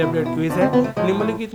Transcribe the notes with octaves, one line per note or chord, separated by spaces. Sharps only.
E2 B2 E4
E4
F2 D3 F3 D4
C4
B3
A3
A2 F3 G#3
A3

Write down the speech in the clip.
अपडेट क्वीज है। निम्नलिखित